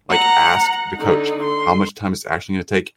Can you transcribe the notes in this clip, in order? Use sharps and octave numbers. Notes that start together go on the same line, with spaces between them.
F#5 A#5
D3 D#4
C6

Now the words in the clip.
Like ask the coach how much time it's actually going to take.